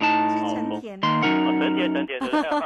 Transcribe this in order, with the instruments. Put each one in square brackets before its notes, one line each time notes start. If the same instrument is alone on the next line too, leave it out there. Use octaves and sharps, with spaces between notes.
[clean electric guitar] A2 D#4 A5
D#3 A#3 C6
F#2 A3 D#4 A#4 F#5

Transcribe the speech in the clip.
是成田哈，哦，成田成田对，